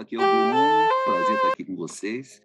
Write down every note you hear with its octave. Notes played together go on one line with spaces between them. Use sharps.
G4
A4
C5